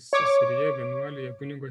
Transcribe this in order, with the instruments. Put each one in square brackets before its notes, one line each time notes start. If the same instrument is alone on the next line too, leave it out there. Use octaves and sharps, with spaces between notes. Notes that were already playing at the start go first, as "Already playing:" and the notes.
[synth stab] C#5 D6